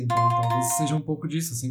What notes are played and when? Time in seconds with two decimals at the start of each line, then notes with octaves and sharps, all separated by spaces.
0.10 F4
0.17 C6
0.30 F4
0.43 A#5
0.50 F4
0.70 F4